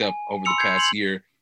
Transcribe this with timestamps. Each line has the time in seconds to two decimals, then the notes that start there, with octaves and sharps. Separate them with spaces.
0.03 G#5
0.45 B5 C6 E6 C#7 F7
0.58 G6 G#6 C7 C#7
0.76 C6 F7 F#7